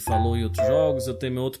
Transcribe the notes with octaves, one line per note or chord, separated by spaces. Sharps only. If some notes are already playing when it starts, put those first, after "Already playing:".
F2 G5
C5 E5